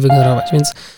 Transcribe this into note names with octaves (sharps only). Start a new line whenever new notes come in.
F5